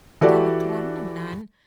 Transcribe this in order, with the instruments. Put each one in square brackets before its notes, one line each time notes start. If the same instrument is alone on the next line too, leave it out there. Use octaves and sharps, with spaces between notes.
[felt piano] E3 F#4 G4 A4 D5